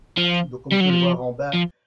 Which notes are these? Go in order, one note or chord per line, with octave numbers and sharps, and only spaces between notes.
F3
G3
F#3
F3
F3